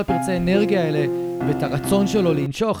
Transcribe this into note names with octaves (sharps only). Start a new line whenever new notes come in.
C3 F5 G#5
F3
F3
C2
C2
F3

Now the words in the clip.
הפרצי אנרגיה האלה ואת הרצון שלו לנשוך,